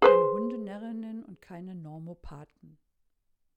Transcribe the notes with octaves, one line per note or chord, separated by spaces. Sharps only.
G#4 B4 C5